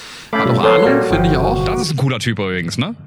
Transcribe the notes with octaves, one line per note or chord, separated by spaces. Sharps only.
A3 C#4 F5 B5 D6
B2 G3 F4
F3 B3 A4 C#5 C6
A#2 G3 A#3 F#4
G1 F3 G5